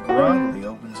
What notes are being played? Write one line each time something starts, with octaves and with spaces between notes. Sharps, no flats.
F#4
C#4
C4